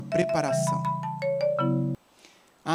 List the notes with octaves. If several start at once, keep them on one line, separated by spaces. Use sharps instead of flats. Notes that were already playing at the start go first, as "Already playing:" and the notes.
Already playing: C#3 F#3 A3
E5
E5
C#3 E3 G3 E5
B5
B5
A5
C#5
D5
C#3 F#3 B3 E4